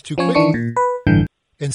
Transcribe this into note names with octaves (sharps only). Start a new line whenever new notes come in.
F3 C#4 C#5
D#3 E3 D4 C#6 C#7
A#2
B4
A1 G2 D3 E3 G6